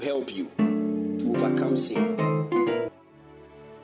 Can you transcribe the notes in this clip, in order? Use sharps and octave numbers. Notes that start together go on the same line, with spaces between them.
F#2 A3 D4
D3 F3 G3 C4
B1 A3 A#3 A#4
C#2 D#3 A4 C5 D#5
B3 F4
A#2 E4 A#4 B4